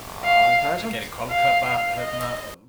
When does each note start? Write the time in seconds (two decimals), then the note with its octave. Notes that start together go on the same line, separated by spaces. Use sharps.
0.25 F5
1.30 F5
1.65 F5
2.00 D#5